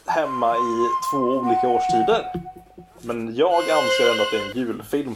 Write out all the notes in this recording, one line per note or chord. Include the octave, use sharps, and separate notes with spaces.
C6
F#5
C5 F#6